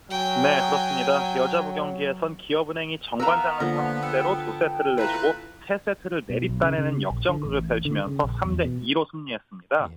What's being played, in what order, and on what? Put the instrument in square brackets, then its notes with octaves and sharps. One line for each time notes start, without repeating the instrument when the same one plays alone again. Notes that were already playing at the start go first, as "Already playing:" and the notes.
[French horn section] F#3 [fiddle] G5 G#5
[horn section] B3 [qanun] A#4 B4 E5 [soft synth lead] F5 [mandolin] A#5 E6
[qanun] D3 F3 [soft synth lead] A#3 [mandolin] A#5
[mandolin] A4 [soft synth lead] G5
[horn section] A3 F4 B4 [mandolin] C4 A#5 [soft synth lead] E4
[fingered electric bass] B2
B1
C#3
C#3
A#1
D3
A1
D3
C#3
A#1
E2
B2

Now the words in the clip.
네, 그렇습니다. 여자부 경기에선 기업은행이 정관장을 상대로 두 세트를 내주고 세 세트를 내립다내는 역전극을 펼치면서 3대 2로 승리했습니다.